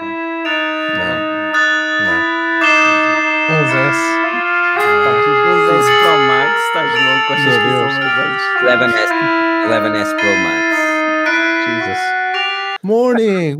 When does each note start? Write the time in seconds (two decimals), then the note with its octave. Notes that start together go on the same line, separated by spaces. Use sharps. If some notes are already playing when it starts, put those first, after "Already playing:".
Already playing: E4 G#6 B6 E7
0.45 D#4 F#6 A6 D7 F7
0.99 D#4
1.53 D#4 D#6 F#6 A6
2.07 E4
2.61 D#4 D6 G6 C7 E7 G7
3.16 D#4
3.69 E4 C#6 F6 A6 C#7
4.24 F4
4.77 G#4 F6 G#6 C7
5.86 E6 A6 C#7 F#7
6.40 A#4
6.93 A4 E6 A6 D7 F7
7.47 G#4
8.01 G4 F6 A6 D7
8.56 F4
9.10 E4 G6 A#6 D#7
9.64 D#4
10.18 E4 A6 C7 D#7 G7
10.71 D#4
11.26 E4 F#6 B6 D7
11.80 F#4
12.34 G4 F#6 A#6 D7 F7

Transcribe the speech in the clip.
Não. Não. Também, também. Não. Jesus. 11S. Ah, tu 11S Pro Max, estás louco? Achas Meu que Deus. são vezes? 11S, 11S Pro Max. Jesus. Morning!